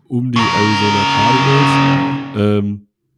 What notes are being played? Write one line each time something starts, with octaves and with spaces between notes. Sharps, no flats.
C#3 A#4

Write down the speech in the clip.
um die Arizona Cardinals. Ähm,